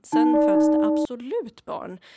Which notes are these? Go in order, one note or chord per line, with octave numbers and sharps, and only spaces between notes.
D#4 A5
D5
D#4